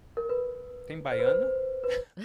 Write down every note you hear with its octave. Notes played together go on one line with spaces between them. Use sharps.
A#4
B4
C5
B4
C5
B4